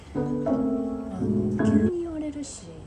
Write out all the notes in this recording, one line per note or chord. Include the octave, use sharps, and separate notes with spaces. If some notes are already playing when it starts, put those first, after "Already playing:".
D3 B3 A4 B4
A3 A#3 C4 C#4 C#5 E5
D2 G#2 B2
F#1 A2 G#3 A3 G#6